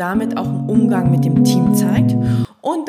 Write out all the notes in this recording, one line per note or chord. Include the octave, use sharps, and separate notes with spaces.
A#3 C#4
C#3
A#3 B3
C#3
G#3 B3
G#3
A#2 B3
A#2